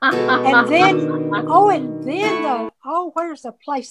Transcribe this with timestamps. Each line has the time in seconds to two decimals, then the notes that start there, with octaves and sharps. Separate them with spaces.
0.11 B2 G#3 F#4 A4
0.76 D#3 D4
2.22 A3 E4 F#5 C#6